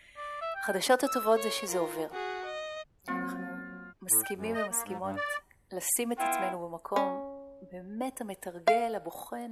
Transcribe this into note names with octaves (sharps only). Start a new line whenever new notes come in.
D5
E5
G5
E6
C#5
F4 A#4
F#4 G#4
D#5
F#3 A#3 C4 F4 F#5
A2
G5
F#2
D#5
A#3
G#2
G2
D5
B3 E4 F4 G5
C#4
F5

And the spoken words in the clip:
החדשות הטובות זה שזה עובר. אנחנו מסכימים ומסכימות לשים את עצמנו במקום באמת המתרגל, הבוחן,